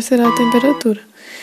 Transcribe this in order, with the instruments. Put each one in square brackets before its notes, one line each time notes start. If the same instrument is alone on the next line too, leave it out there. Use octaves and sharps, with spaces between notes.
[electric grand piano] E3 [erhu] B5 [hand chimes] C6 [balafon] D6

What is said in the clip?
será a temperatura.